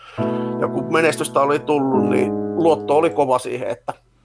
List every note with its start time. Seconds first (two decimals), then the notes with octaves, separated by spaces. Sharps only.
0.18 B2 A3 E4
1.93 G#2 G#3 D4